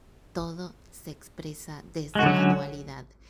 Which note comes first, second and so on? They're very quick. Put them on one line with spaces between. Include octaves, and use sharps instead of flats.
G#3 F#4 D3 F#3 C#4